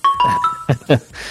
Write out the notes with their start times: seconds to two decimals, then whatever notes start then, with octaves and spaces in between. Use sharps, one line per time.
0.04 C#6
0.20 B5
0.44 E6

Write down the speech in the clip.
sure.